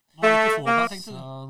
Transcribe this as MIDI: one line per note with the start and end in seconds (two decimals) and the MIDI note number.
0.22 0.54 57
0.66 0.85 58